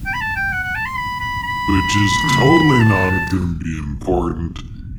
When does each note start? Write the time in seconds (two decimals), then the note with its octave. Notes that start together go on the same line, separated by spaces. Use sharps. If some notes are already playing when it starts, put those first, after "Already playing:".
0.06 G5
0.13 B5
0.21 A5
0.36 G5
0.52 F#5
0.63 F#5
0.75 A5
0.85 C6
0.97 B5
1.20 B5
1.43 B5
2.80 A5